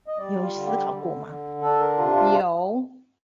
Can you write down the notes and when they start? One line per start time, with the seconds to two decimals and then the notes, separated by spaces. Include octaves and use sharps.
0.08 D#5
0.18 G3 D5
0.41 F4
0.55 D3
0.67 G4
0.90 D3
1.26 D3
1.62 D4 A4
1.80 A#4
1.98 C3 F4
2.16 F4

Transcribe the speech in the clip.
你有思考过吗？有，